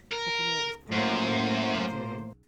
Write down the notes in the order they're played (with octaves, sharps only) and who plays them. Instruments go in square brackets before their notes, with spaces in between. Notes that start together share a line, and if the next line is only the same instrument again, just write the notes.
[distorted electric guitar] A#4
[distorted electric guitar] F#2 [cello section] A2 A#3 C5